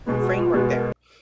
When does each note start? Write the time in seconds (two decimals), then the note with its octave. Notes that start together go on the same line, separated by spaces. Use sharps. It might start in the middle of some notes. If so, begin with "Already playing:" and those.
0.06 B2 G#3 B3 G#4
0.23 F#4
0.38 F4
0.54 B2 G#3 B3 F#4
0.69 A#4